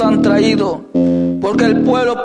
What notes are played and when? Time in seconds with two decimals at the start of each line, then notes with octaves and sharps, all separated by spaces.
0.02 D#1
0.94 F2
1.53 D#1